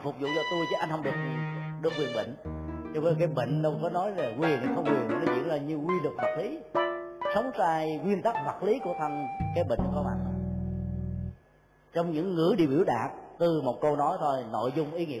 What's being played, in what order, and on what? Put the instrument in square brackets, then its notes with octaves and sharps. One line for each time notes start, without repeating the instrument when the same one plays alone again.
[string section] B5
D#3
D5
[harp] D#2
E4
G4
D#3
D#3
A3
[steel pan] D#5
A#4 C#5 F5 G5 G#5
A#3 B3 C#4
A3 D4 E4 A#4 C#5 E5
D4 F4 C#5
D4 D#4 F4 F#4 B4 D5
C6
D#5 F#5
F4 D5 E5 B5
D5 B5
A5
[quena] G5
[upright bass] G2 D#3
[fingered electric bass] E1 F#3